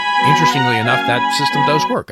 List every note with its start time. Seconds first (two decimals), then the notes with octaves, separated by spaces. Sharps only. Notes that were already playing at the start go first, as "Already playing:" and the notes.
Already playing: G#5 B5
0.20 F#3 B3
0.53 F#5 A#5
0.85 F#3 A#3 C#4 F5 G#5
1.18 G#5 B5
1.51 F#3 B3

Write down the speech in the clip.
Interestingly enough, that system does work.